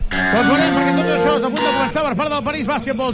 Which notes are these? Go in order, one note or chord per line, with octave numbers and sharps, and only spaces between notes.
F#2
C#4 D4 F#5
F3
A#4
F4 B4 A#5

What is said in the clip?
Doncs veurem, perquè tot això és a punt de començar per part del París Bàsquetbol